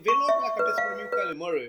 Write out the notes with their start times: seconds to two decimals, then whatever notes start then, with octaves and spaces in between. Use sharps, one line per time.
0.08 C#6
0.29 E5
0.59 B4
0.78 F5
1.12 B4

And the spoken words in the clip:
Vem logo na cabeça para mim o Kyler Murray.